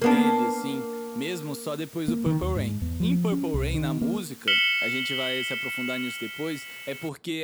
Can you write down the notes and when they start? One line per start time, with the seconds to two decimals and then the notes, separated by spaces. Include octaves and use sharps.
0.02 A#3 B3 D4
2.08 A#3
2.26 D#3
2.42 D#2
2.56 G#2
2.82 E2
3.00 F3
3.32 C#4
3.54 C2
3.75 D#3
4.01 A#3
4.48 F6 B6 C#7 E7 F#7 G7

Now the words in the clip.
dele, assim, mesmo só depois do Purple Rain. Em Purple Rain, na música, a gente vai se aprofundar nisso depois, é porque